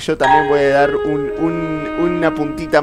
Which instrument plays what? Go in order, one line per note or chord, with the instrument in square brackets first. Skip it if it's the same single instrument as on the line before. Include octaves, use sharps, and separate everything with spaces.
[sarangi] G#4 [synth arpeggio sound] G5 A#5 G#6
[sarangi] D#4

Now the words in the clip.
yo también voy a dar un- un- una puntita